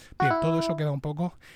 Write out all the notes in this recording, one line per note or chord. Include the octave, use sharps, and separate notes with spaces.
F#4
F#5
E4